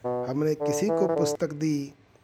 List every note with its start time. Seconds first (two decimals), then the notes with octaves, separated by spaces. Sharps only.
0.04 B2
0.60 D3
0.88 E3
1.08 E3
1.16 D3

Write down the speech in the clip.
हमने किसी को पुस्तक दी,